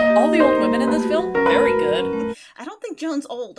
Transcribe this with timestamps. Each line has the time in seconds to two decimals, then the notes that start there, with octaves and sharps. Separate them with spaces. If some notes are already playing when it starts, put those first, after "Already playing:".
Already playing: A#3 D#5
0.10 G4
0.25 D#4
0.40 A#4 C5
0.56 A#3
0.72 G4
0.88 A3 B4
1.03 F#4
1.19 F#3
1.34 C#4 A#4
1.46 A3 B4
1.58 A#4
1.66 F#4
1.82 F#3
1.98 C#4
2.13 A3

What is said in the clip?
All the old women in this film, very good. I don't think Joan's old.